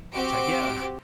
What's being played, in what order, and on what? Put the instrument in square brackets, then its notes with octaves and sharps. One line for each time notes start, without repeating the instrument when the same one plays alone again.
[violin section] C4 F#4 G4 D7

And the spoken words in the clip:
자기야,